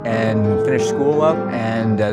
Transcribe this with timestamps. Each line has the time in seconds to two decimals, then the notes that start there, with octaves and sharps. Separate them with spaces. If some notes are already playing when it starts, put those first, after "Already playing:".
Already playing: C3 D#3 G#3
0.10 G3 A3 C4
0.27 D#3 A3 B3
0.44 A2 A3 B3
0.61 F3
0.78 G3 A3 A#3
0.96 A2
1.12 G#3 A#3 F4
1.29 G3 A#3 C4
1.46 C4
1.63 A#2
1.80 A2 G3 A3